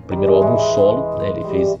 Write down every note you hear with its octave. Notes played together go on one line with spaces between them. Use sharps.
D#3 G3
E3 G#3
E3 G#3
G3
E3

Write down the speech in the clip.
primeiro álbum solo, né, ele fez